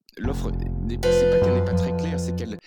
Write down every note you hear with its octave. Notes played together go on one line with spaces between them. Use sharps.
F1
F3 B4 C5
F#2
F2